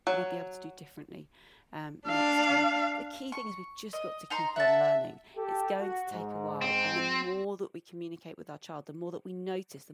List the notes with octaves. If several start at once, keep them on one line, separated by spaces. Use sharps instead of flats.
F#3
D4 F5
C#6
D#5
D#4 A#5 C6
E5 F#5 A5
G4 A4
F#4
G#2
C4